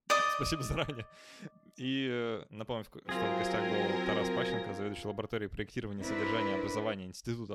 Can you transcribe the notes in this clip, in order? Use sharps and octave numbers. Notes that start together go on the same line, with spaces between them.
D5 D#5 D#6
F#3 C4 F4 G#4 A#4 G#5 A#6
C4 D4 E4 A#4 B4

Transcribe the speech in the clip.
Спасибо заранее. И э, напомню, что в гостях был Тарас Пащенко, заведующий лабораторией проектирования содержания образования Института